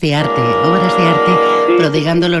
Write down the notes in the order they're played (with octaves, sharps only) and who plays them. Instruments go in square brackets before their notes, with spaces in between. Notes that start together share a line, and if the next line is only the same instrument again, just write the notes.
[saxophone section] E3 F#3 G#3 A#3 D4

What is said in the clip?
de arte, obras de arte sí, prodigando sí, lo